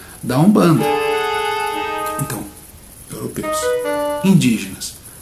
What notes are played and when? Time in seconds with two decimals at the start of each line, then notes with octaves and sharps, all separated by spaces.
0.77 D3 G#4 A4
1.13 F#5
1.71 D#4
3.43 D#4
3.62 B4
3.85 D4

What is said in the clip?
da Umbanda. Então, europeus indígenas.